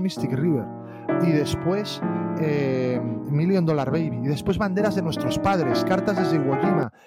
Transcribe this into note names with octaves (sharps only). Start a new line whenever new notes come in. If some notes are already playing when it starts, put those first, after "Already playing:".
Already playing: D#4
A#2 F#3
C#3 F#3 D4 E4
A2 F3 G#3
B2 G#3 D#4
A#2 F3 G#3
A2 F3 G#3 D#4
D4
D#4
F4
A#2 F#3 D4 E4
E4 F#4
G#4
D3 F3 G#3 F4 G4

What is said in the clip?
Mystic River. Y después eh, Million Dollar Baby. Y después Banderas de nuestros padres, Cartas desde Iwo Jima.